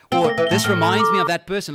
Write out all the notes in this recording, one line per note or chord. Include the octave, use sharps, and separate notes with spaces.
C4 G7
A#3
A#6
E3
A2 G7
A2 F6
A#5
D6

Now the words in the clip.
Or this reminds me of that person.